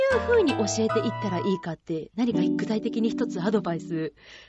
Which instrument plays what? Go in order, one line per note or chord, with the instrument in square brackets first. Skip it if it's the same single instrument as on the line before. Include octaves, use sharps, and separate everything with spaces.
[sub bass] E2 [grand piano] G3 C5 G#6 [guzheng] A#3 A4 [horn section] D5
[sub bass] G#2 [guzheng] E4 G5 [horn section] A4 D#5 F#5 [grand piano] E7
[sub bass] A#2 [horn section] D4 B5 [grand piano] E5 D#6 F#6
[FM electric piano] E3 G3 B3 D4 F#4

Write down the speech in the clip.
ふうに教えていったらいいかって、何か具体的に一つアドバイス